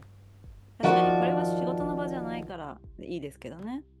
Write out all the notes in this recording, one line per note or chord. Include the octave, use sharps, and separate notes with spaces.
D#3 F3 F#4 D5